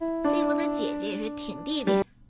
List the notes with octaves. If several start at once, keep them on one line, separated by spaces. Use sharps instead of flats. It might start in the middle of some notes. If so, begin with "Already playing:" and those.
Already playing: E4
D4
G3